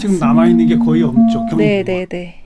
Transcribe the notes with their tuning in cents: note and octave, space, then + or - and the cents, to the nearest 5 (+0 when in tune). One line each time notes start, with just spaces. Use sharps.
A#3 +0
A#3 -35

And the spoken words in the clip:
지금 남아 있는 게 거의 없죠. 경희궁. 네, 네, 네.